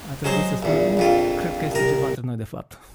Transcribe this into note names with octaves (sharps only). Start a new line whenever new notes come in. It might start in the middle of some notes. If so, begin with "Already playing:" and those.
F#3 G#3 C5
A#1 E2
A#1 F2 F4
C2 A#4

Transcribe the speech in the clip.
A trebuit să spunem, mm, cred că este ceva între noi de fapt.